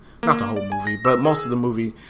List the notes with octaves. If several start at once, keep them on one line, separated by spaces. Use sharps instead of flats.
A#3
D5
G#5
A#6
E6
G#4